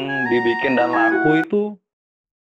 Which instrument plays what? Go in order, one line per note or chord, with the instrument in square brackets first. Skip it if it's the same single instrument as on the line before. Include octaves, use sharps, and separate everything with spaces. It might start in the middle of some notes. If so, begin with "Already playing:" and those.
Already playing: [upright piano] F#4
[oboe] G#5
A#5
[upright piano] E4 [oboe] A#5
[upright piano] E4 [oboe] G#5
[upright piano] F#4 [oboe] F#5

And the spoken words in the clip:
dibikin dan laku itu